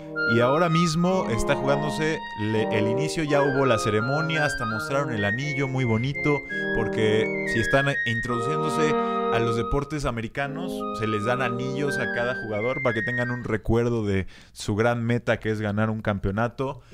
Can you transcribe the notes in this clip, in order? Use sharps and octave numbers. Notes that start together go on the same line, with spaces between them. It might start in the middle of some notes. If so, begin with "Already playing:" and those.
Already playing: D#3 G3
F6
D#6
C6
F3 G#3 C#6
A#5
C6
A#5
A#5
D#3 G3
D#3 G3 C6
G#6
G6
F6
C#3 F3 D#6
C#3 F6
G6
D#6
D#3 F6
A#6
C#3 F3 C#7
C7
C#3 F3 C7
D#3 G3 G#6
C#7
C7
A#6
G#6
A#6
G3 A#3 D#6
G#3 C4
D#6
G3 A#3
G6
G#6
G6
C#7
C7
G#6
A#6
G6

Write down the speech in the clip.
Y ahora mismo está jugándose le- el inicio, ya hubo la ceremonia, hasta mostraron el anillo muy bonito, porque si están introduciéndose a los deportes americanos, se les dan anillos a cada jugador para que tengan un recuerdo de su gran meta que es ganar un campeonato.